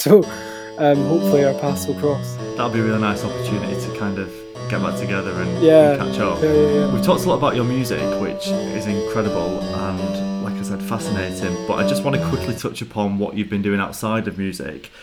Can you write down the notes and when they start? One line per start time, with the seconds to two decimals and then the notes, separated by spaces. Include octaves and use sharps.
0.22 A2 A3
0.94 G2 G3
1.20 G3
1.30 A2 A3
1.66 F#2 F#3
2.03 B2
2.39 A2
2.57 A2
2.74 B2
2.93 A2
3.10 B2
3.21 C3
3.29 B2
3.47 C2 C3
3.65 B2
3.84 A2
4.55 B2
4.73 C2 C3
4.91 B2
5.10 A2
5.28 B2
5.36 A2
5.44 B2
5.55 C3
5.63 B2
6.00 C2 C3
6.17 D2 D3
6.36 E2 E3
6.54 C2 C3
6.67 D3
6.72 C2 C3
7.09 B2
7.45 A2
7.63 B2
7.80 B2
7.98 G2 G3
8.44 G3
8.53 A2 A3
8.89 A2 A3
9.25 G2 G3
9.61 F#2 F#3
9.97 G2 G3
10.99 E3
11.05 F#2 F#3
11.41 A2 A3
11.77 G2 G3
12.14 E2 E3
12.32 F#2 F#3